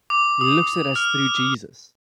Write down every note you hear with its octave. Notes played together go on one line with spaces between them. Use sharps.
D6
D#6
F6